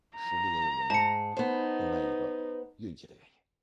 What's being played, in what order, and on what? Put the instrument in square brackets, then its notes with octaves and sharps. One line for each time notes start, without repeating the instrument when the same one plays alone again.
[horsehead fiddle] A#5
[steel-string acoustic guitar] G#2 G#4 [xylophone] A5 C#7
[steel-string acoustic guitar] B3 C5 [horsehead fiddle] D#4